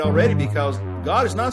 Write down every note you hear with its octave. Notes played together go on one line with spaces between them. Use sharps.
G2 E3
G#2
G2 D3
G#2
G2
F#2
F2
F#2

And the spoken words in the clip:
already because God is not